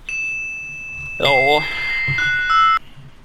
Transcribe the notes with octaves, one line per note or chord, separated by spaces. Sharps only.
E7
C7
A#6
F#6
E6